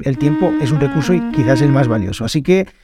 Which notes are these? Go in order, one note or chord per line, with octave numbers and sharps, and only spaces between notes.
D#4
C#4
A#3
D#4